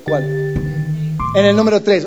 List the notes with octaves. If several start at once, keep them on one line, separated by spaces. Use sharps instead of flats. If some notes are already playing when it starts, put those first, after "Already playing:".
D3 G4 A6
D#3
A2 C6 D6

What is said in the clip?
¿Cuál? En el número tres.